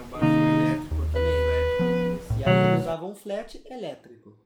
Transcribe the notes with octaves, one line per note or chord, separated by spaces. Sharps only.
C3 D#3 A#3 D#4
D#2
B4
F3 B3
C2 A2
B2 D#3 F#3 A3